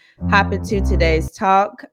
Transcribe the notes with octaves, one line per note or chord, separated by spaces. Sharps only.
F2
C2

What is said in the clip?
hop into today's talk.